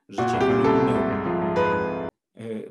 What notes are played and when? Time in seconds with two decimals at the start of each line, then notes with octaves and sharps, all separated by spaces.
0.18 A#2 F#4
0.33 C2
0.40 G4
0.49 A#2
0.64 C2 A4
0.80 C2
0.95 C2
1.10 G#2
1.25 F3
1.41 G#2
1.56 G#2 B4
1.72 G#2